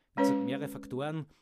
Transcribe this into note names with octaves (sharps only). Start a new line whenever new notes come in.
G#3 C#4 B4 C#5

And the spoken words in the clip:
Wie gesagt, mehrere Faktoren.